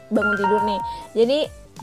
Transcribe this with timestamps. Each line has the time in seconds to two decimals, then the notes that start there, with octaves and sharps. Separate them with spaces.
0.22 F6
0.33 G6
0.44 A#5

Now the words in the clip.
bangun tidur nih. Jadi